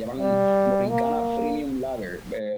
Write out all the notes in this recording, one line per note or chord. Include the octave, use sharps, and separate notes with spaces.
G3
A#3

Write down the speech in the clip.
llaman un Borincana Premium Lager. Eh,